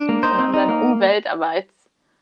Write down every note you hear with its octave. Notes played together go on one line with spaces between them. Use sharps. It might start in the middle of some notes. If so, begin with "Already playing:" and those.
Already playing: D4
A#3
D#4 C5
C4
D#4
A#3